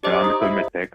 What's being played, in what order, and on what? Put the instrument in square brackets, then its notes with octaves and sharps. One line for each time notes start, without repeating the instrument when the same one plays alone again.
[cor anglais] D4 [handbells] G4 C5 D#5
[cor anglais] D#4
E4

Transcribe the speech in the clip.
Nell'ambito del MedTech